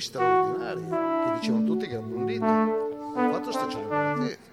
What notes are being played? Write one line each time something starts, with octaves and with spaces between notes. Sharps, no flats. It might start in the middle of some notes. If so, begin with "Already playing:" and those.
E3 F#4
F#4
F#4
D4 E4
D4
A3
F#4
A2
F#4
A3 D4
A4
A4
B3 D4
A4
C4
A4
D3 D4
B3